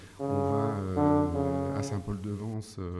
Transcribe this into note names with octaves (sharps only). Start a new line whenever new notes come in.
C#3
D3
C#3